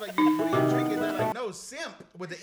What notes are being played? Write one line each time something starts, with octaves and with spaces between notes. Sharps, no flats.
D#4
E3
C3 D#3 F#4
B3
B4 E5
B2 A3